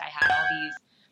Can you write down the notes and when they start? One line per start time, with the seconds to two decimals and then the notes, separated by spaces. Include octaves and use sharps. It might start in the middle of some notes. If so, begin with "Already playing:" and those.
0.22 G#6
0.26 G6
0.30 F#5